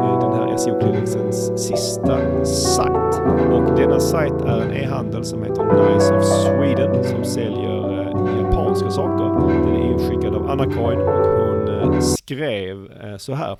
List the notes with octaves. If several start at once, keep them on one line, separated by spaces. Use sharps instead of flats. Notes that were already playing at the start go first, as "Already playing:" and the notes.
Already playing: B2 G3 E4 F#4
C#5
B4
A2 F#3 G4
B4
B4
D5
E2 C#3 E3 G3 C#5
G4
F#4
A4
A4
E2 C#3 E3 G3 G4
F#4
B4
A4
B4
A4
A2 E3 G3
G4
A4
G2 E3 G3 B4
C#5
D5
C#5
C#5
B2 G3 B4
D4
F#4
D4
G2 F#3 F#4
F#4
G4
F#4
E4
E2 D3 F#3
F#4
G4
F#2 D3 G3 G4
C#5
B4
A4
G4
E2 D3 F#3